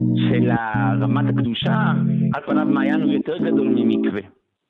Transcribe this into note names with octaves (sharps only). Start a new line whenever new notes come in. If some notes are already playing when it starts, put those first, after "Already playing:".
Already playing: B2 F#3 A#3 D#4
B2 G#3 C#4
C#3 F3 A3
G#3 C4 D#4
A3 C#4 E4 G4